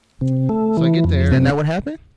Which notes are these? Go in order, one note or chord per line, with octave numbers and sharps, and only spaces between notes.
C3
A3
E3
F2
C3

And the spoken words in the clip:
So I get there. Is that not what happened?